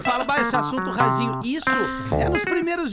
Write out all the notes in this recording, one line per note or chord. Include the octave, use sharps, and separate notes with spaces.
E5
A#3
D3
F#3
C3
C4
D2
G#4
F#4